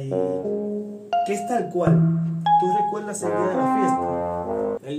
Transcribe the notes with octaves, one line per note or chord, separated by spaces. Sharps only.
F#2
G#3
F5
E3
G#5
G#2
C4
F2
G#1